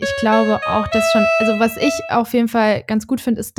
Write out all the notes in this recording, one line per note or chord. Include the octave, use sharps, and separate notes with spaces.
C#5
C#5
D#5
E5
E5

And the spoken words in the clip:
Ich glaube auch, dass schon, also was ich auf jeden Fall ganz gut finde, ist,